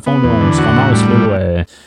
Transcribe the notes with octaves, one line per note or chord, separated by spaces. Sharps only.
B3
E2
D3
F#4
A2
G3
A2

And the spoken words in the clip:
fond, là, on se ramasse là.